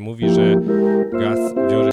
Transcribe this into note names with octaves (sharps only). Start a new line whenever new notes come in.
F3 A#3 E4 G4
G#3 E4 G4 A#4
A#3 F4 C5 E5
C4 E4 G4 C5 E5